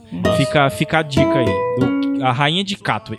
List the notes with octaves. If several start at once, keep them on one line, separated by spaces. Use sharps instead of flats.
D#5
E4
B4
C#4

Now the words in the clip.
Massa. Fica, fica a dica aí. Do, a rainha de Catway.